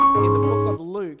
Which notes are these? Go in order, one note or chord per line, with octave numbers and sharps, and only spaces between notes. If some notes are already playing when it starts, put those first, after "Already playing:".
Already playing: C#4 C#6
G#2
C#4